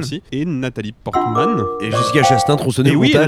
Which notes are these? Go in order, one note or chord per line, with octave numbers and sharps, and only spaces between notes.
D4 F4 F#5 C6 E6
A#4 D6
C5 D5 C#6 D6
C5 F5 G5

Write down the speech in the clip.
aussi, et Nathalie Portman. Et Jessica Chastain tronçonnée Et oui, montage.